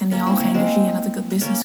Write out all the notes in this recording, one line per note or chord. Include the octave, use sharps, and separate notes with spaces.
A#3 C#4
C4 E4
A#3 C#4
G#3 C4
A#3 C#4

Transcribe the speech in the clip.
en die hoge energie en dat ik dat business